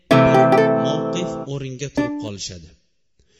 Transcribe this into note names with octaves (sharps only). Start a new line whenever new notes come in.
C3 E3 A3 C4 E4
G4
G4
A4
D4